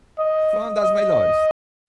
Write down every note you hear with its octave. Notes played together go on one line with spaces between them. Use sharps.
D#5
D#5